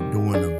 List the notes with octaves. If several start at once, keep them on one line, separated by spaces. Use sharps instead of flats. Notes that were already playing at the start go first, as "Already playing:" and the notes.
Already playing: D#3 G3 C4 G4
D4 G#4 D5